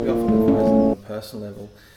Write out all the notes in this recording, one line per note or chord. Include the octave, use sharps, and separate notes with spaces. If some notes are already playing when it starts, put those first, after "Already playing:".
Already playing: A#2
F4
A2 A3
C#4
E2
A3